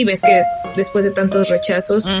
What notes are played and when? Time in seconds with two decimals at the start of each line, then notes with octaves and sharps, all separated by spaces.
0.23 F5
0.64 C#5
1.31 D#5